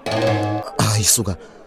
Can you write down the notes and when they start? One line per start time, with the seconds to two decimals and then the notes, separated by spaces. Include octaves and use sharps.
0.06 E2
0.11 A2
0.17 A#2
0.22 F#3
0.27 G#2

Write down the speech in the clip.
Hayi suka.